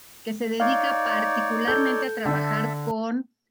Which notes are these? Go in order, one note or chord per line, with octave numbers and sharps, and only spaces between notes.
D#4 C#5 D5 F5
A4 G6
D3 D4 A4 E5